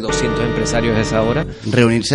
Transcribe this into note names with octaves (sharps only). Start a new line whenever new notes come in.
F#1 D#3 D4 A4 A#4 D6 F#6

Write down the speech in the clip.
200 empresarios a esa hora. Reunirse